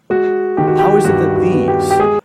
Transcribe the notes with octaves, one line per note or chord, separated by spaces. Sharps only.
G#3 F#4
D#3 G4
F#4
G4
G2 F#4
F#4
B3
G4
G4
G#3 G#4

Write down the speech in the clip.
How is it that these